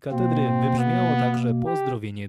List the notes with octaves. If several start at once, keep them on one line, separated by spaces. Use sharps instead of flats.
B2 A#3 C4
B3
G4